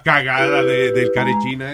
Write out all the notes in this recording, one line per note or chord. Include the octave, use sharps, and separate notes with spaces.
E4 G4 B4
G#3 A#5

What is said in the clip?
cagadas de, del carechina